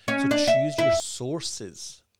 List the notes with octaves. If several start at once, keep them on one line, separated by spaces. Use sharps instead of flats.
C#4
D4
E5
E4